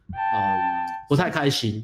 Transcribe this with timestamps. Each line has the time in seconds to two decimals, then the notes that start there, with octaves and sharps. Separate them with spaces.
0.14 G5 A5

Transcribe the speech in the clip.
嗯，不太开心。